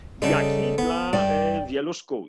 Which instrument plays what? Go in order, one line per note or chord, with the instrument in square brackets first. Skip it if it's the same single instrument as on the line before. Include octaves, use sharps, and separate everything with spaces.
[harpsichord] C#3 G3 D#4 [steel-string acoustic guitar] A4
[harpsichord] B3
[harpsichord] G2 [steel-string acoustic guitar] D5 G5